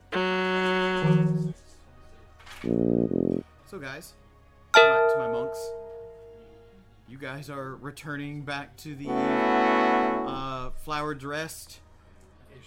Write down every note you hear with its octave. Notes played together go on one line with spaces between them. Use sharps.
F#3
D#3 F3 F#4
A#1
F1
A#4 E5 A5 F6
A3 B3 C#4 E4 F#4